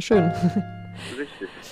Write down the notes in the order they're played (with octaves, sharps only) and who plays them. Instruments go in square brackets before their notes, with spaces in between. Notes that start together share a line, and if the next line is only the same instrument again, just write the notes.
[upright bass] G#2 F3 [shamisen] F#3 G#3 [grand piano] F5 G#6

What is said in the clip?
Schön. Richtig.